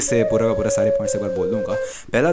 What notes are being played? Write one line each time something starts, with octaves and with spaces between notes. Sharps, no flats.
C#5
D#5
C#5
C5
A#4
C5
C5